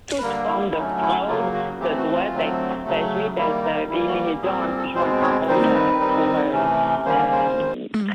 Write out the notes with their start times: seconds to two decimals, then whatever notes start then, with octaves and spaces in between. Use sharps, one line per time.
0.18 B4
0.22 D3 G3 A#3 A#4
0.48 E4
0.70 E4
0.75 D3 F#3 A3 C#4 D#4
1.01 E4
1.27 C#3 F#3 A#3 F4
1.53 F#4
1.80 E3 A3 C4 G4
1.97 F#4
2.15 F4
2.33 D3 F#3 A3 C4
2.84 C#3 F#3 A3
3.38 D#3 G3 A#3 E4
3.64 D#4
3.90 E3 G3 A#3 E4
4.08 F#4
4.25 G4
4.42 A#2 G3 C4 G#4
4.60 A4
4.78 A4
4.95 B2 G#3 C4 C5
5.22 C#5
5.47 D#3 G3 C4 D#4 C5
5.74 B4
6.00 D#3 G3 C4 D#4
6.53 C3 E3 A3 C#4
7.05 D#3 G3 A#3 C#4 C5
7.32 C5
7.58 D#3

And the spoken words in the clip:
Toute forme de fraude se doit d'être partagée, d'être et les médias jouent un grand rôle mm. pour euh, mm.